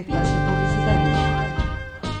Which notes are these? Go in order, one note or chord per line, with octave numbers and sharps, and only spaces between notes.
G#1 B2 D3 G4 C5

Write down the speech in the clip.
espacio publicitario.